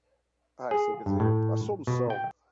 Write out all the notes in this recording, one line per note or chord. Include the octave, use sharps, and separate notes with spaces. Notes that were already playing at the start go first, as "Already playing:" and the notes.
G#4
G2
A2
B2
G5